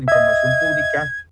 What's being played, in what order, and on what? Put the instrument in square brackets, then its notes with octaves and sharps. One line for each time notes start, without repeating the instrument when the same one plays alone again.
[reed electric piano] D#5 E5 [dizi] G#6